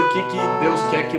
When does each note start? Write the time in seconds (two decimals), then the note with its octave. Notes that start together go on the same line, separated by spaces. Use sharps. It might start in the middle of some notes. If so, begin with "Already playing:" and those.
Already playing: B4
0.14 B2
0.37 F#3 A4
0.60 A3
0.82 B2